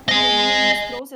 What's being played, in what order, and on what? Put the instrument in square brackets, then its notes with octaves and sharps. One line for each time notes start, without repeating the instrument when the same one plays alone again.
[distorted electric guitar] D#5 G#5